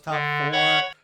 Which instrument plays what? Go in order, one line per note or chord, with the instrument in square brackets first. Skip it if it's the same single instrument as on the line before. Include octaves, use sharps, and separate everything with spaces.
[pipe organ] D3
C#5 F#5 B5 C#6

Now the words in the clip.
top four